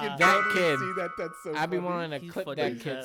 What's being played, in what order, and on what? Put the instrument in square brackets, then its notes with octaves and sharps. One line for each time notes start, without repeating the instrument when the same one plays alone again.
[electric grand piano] C#6 D#6 E6 F#6 B6 C#7